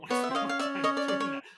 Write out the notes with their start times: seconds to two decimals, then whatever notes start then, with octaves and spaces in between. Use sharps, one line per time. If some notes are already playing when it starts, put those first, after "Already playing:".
0.10 B3 C#5
0.23 E5
0.31 C4
0.35 C#4 D#5 F5
0.49 F5
0.59 D5 E5
0.84 C#5 D#5
0.97 D5
1.08 D5
1.20 C#5